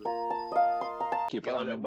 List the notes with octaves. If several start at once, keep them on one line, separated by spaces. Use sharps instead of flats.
A#3 F4 A#5
A5
D#5 F5
C6
A#5
A5